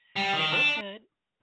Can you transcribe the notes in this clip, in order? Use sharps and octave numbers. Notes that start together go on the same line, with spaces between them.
G3
D#3
D4